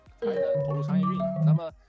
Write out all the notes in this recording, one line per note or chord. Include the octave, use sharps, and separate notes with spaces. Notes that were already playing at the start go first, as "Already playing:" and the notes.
A#4
C#5
D3
C#6
F#3
D6
E5
D#3